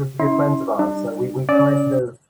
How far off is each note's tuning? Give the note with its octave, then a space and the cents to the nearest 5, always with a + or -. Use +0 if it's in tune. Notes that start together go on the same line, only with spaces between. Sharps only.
C#4 +0 E4 -35 C6 +15
G3 +0 D4 +35
C#4 +25 D5 -5 E6 -40